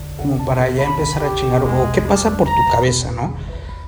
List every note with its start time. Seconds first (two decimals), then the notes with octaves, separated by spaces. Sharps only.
0.79 B5
1.18 G4
1.64 G#3
2.07 D4
2.46 A#5